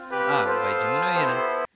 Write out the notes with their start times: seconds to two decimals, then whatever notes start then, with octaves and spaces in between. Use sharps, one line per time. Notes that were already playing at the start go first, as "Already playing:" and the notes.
Already playing: C4 F4
0.11 G4 B4
0.46 B3 F4 A4 C5
1.14 B3 E4 G4 A4 C5